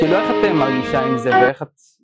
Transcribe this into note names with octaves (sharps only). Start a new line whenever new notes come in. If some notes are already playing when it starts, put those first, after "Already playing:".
G#2 C4 D#4 G#4
A#3 D6
G1 E2 G#2 F#4 E5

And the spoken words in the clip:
כאילו איך את מרגישה עם זה ואיך את